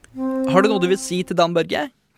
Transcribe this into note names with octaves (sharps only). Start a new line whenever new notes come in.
C4